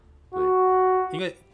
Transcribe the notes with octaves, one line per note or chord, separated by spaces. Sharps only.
F#4